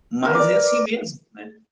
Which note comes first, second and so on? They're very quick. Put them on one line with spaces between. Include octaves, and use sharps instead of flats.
A#4 B4 D6 D5